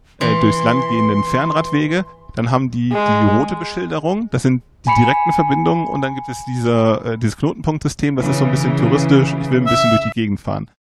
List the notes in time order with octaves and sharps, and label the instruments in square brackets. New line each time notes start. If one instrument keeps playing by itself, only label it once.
[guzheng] E3 [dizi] C6
[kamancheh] G#3
[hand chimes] G#5 B5 C#7
[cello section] C#3 E3
[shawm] E5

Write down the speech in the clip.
äh, durchs Land gehenden Fernradwege, dann haben die die rote Beschilderung, das sind die direkten Verbindungen und dann gibt es diese, äh, dieses Knotenpunktsystem, das ist so ein bisschen touristisch, ich will ein bisschen durch die Gegend fahren.